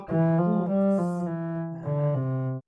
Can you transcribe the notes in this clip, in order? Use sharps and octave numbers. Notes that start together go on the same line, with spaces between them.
E3
F3
G3
F3
E3
D3
C3